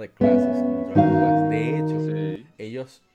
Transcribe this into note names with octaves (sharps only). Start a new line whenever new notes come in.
B3 C#4 E5
D#3 D#4 F#4 F5